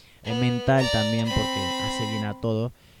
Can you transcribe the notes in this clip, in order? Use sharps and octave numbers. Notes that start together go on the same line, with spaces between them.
B3
D5 A#5
C4 B5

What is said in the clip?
eh, mental también, porque hace bien a todo,